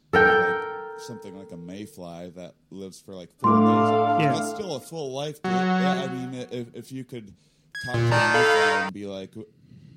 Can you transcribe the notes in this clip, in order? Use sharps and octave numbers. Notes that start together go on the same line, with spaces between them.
A4 A#4 G5
A2 D4 A4 F5 C6 D6
F#3
G#6
A#2
D#3 D5 A5 A#5
A4 F5 B5